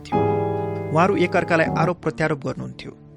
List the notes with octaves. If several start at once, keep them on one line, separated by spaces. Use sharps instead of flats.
G#2 E3 G3 G#4 G#5
D#3 F#3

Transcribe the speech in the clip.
थियौं। उहाँहरू एकअर्कालाई आरोप प्रत्यारोप गर्नुहुन्थ्यो।